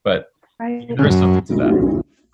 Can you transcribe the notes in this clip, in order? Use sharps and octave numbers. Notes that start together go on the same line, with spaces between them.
C#3
G#2
F#2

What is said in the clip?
but Right. there is something to that.